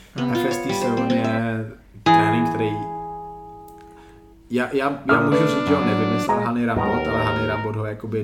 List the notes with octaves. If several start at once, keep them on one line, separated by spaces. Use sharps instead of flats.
B3
F4
C#5
G3
C5
C4
C4
E5
E3 G#4
A#2 A#4 E5 D6 D#6 F6
A3 D4 B4
F#2
F#3
G#3 A#5
D#2 B2 D#3 A#4